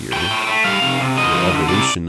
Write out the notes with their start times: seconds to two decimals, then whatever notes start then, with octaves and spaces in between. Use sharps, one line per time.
0.13 A3 G5
0.31 A3
0.47 A3
0.64 G3 F5
0.82 C3
1.00 C3
1.17 D3 D#5
1.34 F3
1.52 D3
1.69 C3 D5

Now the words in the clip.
your your evolution